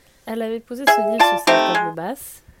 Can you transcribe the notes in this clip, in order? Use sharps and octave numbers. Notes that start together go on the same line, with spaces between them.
G#4 E5
F4 D5 A5
A3 C4 D#4 G4
G#3